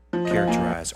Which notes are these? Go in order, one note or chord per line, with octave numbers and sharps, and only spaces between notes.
F3
D#5
F3
F5
A#3 G#5